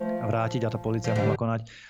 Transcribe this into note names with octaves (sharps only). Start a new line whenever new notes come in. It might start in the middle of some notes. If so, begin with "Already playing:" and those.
Already playing: F3 A3
F3
D3 G3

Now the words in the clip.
vrátiť a tá policia mohla konať,